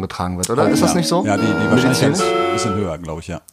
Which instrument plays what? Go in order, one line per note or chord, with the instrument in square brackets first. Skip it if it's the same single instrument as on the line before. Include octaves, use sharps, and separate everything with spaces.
[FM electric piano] A#3 C#4 D#4
[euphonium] E2 [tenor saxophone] A#4
[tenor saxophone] F#3 [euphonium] F4 [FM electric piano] A4 E6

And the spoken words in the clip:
getragen wird, oder? Auch, ist das ja. nicht so? Ja, die, die Wahrscheinlichkeit ist ein bisschen höher, glaube ich, ja.